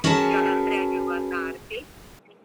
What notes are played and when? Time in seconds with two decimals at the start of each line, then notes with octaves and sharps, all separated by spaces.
0.04 C#4 F#4 G#4 A#4 B4 A5